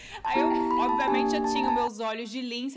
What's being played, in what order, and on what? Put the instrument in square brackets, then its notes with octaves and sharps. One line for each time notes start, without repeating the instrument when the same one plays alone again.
[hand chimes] A5
B3 E4 G4 A#5
B5
A5
A#3 D4 G4 G#5
A5
A#5
G#5
A5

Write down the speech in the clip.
Aí eu, obviamente, já tinha meus olhos de lince.